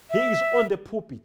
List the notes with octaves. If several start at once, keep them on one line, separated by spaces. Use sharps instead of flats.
E5